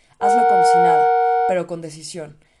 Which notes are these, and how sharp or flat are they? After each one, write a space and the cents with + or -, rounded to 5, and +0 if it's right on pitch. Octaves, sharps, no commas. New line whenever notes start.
A#4 +0 F#5 +0